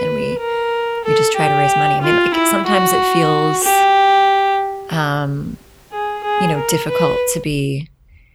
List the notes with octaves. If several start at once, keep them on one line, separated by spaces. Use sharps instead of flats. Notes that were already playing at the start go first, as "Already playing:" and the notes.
Already playing: B4
A#4
A4
G4
F4
E4
F#4
G4
G#4
G#4
A#4
B4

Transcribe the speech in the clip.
and we we just try to raise money. I mean, like sometimes it feels um, you know, difficult to be